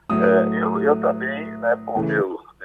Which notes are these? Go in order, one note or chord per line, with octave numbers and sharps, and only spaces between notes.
A2 F#3 A3 D#6
C#3 E3 A3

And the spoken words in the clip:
É, eu, eu também, né, por meu